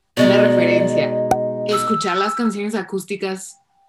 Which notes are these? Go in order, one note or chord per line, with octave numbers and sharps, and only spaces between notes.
B2 G#3 D#4 D5
E6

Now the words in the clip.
una referencia. Escuchar las canciones acústicas,